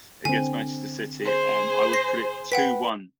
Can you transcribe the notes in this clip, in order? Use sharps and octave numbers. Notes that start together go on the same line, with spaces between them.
D3 C4 G#5
G#4 C5
A#6 C7
B4 F#5 G5 B6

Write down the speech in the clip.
against Manchester City. Um, I would predict 2 1